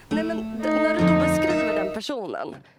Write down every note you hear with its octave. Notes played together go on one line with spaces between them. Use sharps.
A3
D#4
F2 D3 D#4
A#4 E5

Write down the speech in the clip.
Nej, men när du då beskriver den personen,